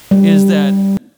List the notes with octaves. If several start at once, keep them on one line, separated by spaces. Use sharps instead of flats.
G3